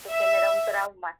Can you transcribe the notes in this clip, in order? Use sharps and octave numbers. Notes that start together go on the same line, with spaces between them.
E5